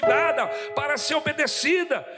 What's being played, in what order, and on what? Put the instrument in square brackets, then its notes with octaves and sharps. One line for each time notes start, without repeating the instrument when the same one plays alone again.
[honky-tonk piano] G#4 E5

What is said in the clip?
dada para ser obedecida